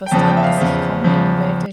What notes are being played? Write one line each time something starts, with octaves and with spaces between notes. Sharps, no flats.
G5
E2 C#3 F3 A5
G5
E5
F5
E2 C#3 F3
E2 C#3 F3